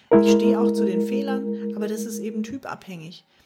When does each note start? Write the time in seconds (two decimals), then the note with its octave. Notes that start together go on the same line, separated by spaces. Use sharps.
0.12 G#3 E4 A#4